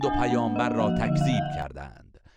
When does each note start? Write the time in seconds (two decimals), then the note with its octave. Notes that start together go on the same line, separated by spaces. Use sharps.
0.01 G#5
0.06 D4 F#5
0.30 A#3 F#5
0.56 A#3 D#5
0.80 F3 F5
1.05 D3 D#5
1.21 F5
1.30 D3 F#5
1.38 F5